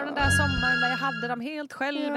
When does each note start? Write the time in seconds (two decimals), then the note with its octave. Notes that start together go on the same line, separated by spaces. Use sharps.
0.20 C#2 F#2 F6 G#6
0.57 E3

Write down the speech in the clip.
av den där sommaren där jag hade dem helt själv ja.